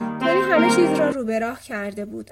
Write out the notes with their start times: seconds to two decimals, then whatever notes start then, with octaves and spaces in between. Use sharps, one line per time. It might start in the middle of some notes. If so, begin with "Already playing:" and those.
Already playing: D#3 G3 A#3
0.21 C4 C5
0.55 D#3 G3 A#3 C4 A#4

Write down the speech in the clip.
تونی همه چیز را رو به راه کرده بود.